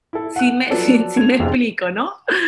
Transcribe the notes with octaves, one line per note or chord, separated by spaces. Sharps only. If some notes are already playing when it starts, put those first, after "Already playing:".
E4 A4
F#5 F#6
F3 F#3 B3 A4 D5
G#6 F7
F1 F2 G#2 C3 G#3 F4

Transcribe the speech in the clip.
sí me, sí, me explico, ¿no?